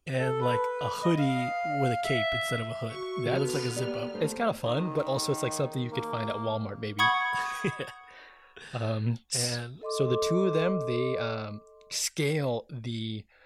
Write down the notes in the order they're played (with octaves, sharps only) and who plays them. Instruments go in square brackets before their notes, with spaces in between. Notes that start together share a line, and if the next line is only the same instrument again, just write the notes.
[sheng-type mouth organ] A4
B4
D#5
F5
E5
[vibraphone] F#4 [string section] C#6
[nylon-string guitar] D3 [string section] B3 F6
[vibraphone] A#3 [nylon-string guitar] G4 [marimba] D5
[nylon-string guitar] A3 C5
[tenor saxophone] D#3
A#3
[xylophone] F#5 B5 C#6 D#6 G#6 C#7
[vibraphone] A4 D#5 C6 D6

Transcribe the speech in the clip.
and like a hoodie with a cape instead of a hood. That looks like a zip up. It's kind of fun, but also it's like something you could find at Walmart, maybe. yeah. Um, And so the two of them, they um, scale the